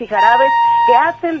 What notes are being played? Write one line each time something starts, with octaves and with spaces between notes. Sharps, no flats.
A#5